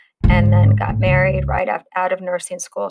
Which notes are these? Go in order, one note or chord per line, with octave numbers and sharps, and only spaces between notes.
G#2 D3
A2
C#2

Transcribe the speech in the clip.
and then got married right out of nursing school.